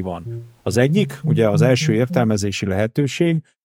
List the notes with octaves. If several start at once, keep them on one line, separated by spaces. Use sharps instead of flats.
A#2
A#2
C#3
D#3
D#3
D#3
F3